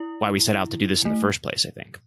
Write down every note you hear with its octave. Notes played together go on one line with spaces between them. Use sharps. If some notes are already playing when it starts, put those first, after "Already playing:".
Already playing: E4
A3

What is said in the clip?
why we set out to do this in the first place, I think.